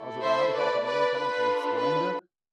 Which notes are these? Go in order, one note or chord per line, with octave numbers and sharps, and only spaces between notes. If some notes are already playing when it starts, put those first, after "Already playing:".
Already playing: A3 E4 A4
C5 E5
B4 D5
B4 D5
D4 F4 A4 B4
B4